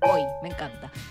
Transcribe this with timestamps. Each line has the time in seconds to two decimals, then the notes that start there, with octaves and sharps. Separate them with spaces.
0.02 C#5 G#5 A5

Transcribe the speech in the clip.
hoy, me encanta.